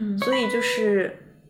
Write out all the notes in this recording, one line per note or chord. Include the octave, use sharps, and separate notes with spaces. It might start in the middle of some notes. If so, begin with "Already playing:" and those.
C#5
B5
B4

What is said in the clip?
所以就是，